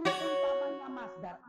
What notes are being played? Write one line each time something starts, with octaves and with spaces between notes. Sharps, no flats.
F#4 C#5